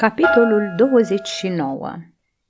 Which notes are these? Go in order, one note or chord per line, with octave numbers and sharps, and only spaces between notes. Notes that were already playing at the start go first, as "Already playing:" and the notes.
E5 G#5 F6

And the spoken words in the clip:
Capitolul 29